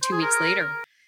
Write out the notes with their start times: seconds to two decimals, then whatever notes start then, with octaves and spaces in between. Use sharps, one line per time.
0.02 C5
0.12 G#4
0.22 A#4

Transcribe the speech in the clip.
two weeks later.